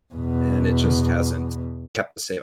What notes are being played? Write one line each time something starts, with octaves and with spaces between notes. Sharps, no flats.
E2 B2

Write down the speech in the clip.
and it hmm. just hasn't kept the same.